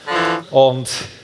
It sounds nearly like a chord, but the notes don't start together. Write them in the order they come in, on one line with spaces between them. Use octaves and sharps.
D3 F3 E3